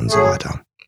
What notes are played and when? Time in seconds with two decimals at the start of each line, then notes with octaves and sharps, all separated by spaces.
0.08 A3
0.11 G#4
0.15 F#3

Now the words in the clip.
und so weiter.